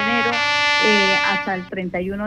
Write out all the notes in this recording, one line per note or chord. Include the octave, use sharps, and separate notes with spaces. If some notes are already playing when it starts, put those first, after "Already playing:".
Already playing: C#4
D4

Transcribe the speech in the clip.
enero eh, hasta el 31